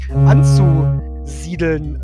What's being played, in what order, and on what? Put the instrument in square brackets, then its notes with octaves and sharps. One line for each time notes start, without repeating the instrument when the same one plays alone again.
[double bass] C#3